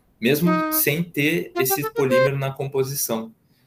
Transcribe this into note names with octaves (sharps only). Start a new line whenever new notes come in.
D#4
F4
G4
A4
A#4
C5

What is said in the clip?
mesmo sem ter esse polímero na composição.